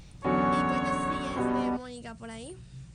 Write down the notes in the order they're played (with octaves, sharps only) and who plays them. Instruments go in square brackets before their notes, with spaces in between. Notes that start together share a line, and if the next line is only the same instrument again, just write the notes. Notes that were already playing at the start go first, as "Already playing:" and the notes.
[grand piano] E2 D3 F#3 C#4 F#4 [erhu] C#5
[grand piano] B2 G3 B3 F#4 B4